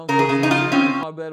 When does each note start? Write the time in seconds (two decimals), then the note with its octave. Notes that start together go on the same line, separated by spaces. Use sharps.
0.09 C#3 A#4
0.19 G#4
0.29 C#3
0.43 D#4
0.51 F3 F4
0.72 C4 C#4